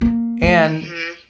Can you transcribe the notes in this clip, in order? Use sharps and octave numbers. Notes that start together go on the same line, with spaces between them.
A#3
A3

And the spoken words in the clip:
and Mm-hmm.